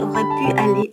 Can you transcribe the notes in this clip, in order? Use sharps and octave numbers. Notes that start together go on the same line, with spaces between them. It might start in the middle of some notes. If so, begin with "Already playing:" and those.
Already playing: D3 G3
B5
A5
C3 G3 G5
B5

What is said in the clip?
aurait pu aller